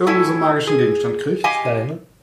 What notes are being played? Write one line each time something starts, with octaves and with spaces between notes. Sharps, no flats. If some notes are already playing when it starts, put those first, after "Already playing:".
A2 C#4 E4 A4
G#4
G4 D#5 F5 G#5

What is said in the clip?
irgendwie so einen magischen Gegenstand kriegt, Ist geil, ne?